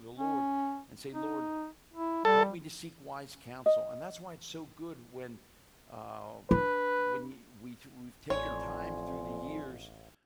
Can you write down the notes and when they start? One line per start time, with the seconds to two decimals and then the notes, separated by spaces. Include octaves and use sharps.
0.19 C#4
1.14 D#4
1.93 E4
2.25 G3 A4
3.66 D#5
6.51 D4 B4
8.30 A1 F2 C#5 D5 G#5 C6